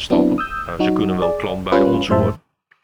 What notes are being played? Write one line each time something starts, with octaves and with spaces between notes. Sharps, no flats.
F#3 B3 C4 D4 E4
D#6 E6 G6
F#3 D#4 F#4
G#4 D5
G3 C#4 F4 B4
F#2 A2 G#3 C5 E5 A5